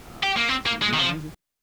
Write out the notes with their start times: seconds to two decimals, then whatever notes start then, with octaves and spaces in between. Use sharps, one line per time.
0.23 G4
0.37 A#3
0.49 C4
0.66 A#3
0.82 G#3
0.94 D#3
0.99 F3